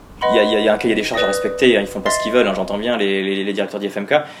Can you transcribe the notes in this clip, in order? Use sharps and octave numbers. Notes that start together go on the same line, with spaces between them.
B4 D#5 F#5 B5 C6
B4 D5 D#6 A#6
D#5 E5 C6 A6 C7